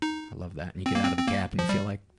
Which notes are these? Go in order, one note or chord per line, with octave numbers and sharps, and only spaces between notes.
D#4
C4
A#3
C4
C4
A#3
F3
G3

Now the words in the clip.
I love that. And you get out of the cab and you feel like,